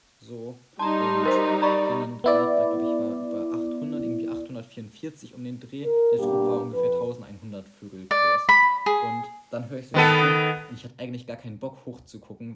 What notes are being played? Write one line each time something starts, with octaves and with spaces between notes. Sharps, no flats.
G3 D#4 A5 A#5 C6
G4 A#4 C5
D5 A#5 B5 C#6
B3 E4 D5
A#4
G2 A#2 A#3 B3 G4
F2 B4
D5
B5
G#4
D#3 B3 A4